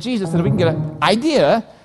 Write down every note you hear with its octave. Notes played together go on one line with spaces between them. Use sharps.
E3
F#2
C#3
A#2
D#3